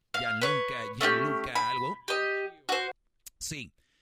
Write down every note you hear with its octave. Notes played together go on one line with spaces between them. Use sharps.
F5
B4 C#5
A3 C#4 F#4 G4
B5
G4 D#5
F#4 C5